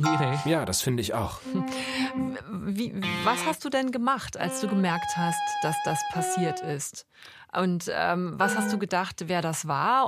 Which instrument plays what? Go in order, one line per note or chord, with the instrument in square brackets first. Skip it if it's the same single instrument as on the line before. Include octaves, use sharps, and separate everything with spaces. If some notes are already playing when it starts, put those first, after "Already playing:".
[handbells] F5 G5 A5 C6 E6 F6
[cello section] C4
[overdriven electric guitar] F3
[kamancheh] C4
G#5
F#4
[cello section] G#3 [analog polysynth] A#4 B4 G5 [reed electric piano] F#6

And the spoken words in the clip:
Ja, das finde ich auch. Wie, was hast du denn gemacht, als du gemerkt hast, dass das passiert ist? Und ähm, was hast du gedacht, wer das war?